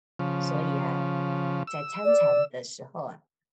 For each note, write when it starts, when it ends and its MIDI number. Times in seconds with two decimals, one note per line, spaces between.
0.19 1.63 49
0.19 1.63 53
1.67 2.45 88
2.05 2.42 74